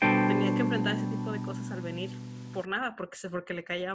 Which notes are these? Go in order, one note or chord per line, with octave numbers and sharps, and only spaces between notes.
B2 G3 D4 A4 C5 G5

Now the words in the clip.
tenía que enfrentar ese tipo de cosas al venir por nada, porque, porque le caía